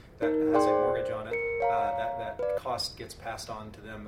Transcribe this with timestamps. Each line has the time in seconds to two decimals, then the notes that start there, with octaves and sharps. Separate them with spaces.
0.22 D#4 A#4
0.54 G#4 D5 G5 C6
0.67 C5
1.31 A#4 C#7
1.60 C#5 F5 A#5
2.39 B4 D5